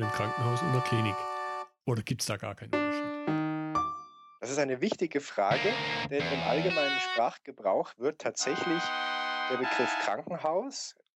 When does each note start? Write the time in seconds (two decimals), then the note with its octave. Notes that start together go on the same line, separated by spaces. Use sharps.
0.02 F#4 D5 A5
2.73 D4
3.27 D#3
3.75 D6
5.51 D2 A#3
6.20 E2
6.71 F#4
8.41 B3 D#4 F#5 G5 C6 D#6
9.62 D#4 E4 F5 F#5 G#5 A5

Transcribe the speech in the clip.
einem Krankenhaus und einer Klinik? Oder gibt es da gar keinen Unterschied? Das ist eine wichtige Frage, denn im allgemeinen Sprachgebrauch wird tatsächlich der Begriff Krankenhaus,